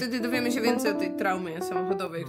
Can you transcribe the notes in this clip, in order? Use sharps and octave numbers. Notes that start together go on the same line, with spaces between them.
E4
D4
B3
A3
B3
C4
D4
E4
F#4
F#4
G4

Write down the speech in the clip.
wtedy dowiemy się więcej o tej traumie samochodowej, no.